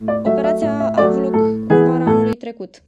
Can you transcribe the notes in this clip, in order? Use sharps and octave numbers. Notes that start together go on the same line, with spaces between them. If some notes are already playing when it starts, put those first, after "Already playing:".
Already playing: A2
D5
F#3 A3 E5
E5
A2 E5
E5
F#3 A3 D5
A2 A4
E3 B3 G#4
A2 A4